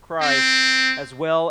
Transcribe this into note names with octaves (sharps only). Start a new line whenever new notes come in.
C4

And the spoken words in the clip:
Christ, as well